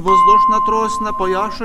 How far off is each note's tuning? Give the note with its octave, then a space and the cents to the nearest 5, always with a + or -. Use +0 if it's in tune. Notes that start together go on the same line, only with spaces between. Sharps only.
C6 +0